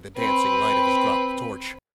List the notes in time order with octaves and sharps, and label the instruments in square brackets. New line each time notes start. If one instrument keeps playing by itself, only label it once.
[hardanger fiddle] C4 B4